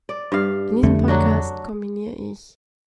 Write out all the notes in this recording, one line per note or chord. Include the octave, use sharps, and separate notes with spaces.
D5
G2 F5
F2 D3 A3
F#3 D4 F#4